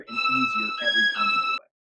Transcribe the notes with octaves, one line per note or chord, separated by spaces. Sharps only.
E6
E6
G#6
E6